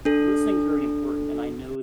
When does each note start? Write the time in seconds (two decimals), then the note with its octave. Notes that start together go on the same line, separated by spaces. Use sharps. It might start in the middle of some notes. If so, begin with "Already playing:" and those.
0.05 D4 A4